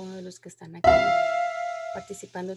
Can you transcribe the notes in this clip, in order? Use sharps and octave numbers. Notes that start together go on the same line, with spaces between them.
E5 F5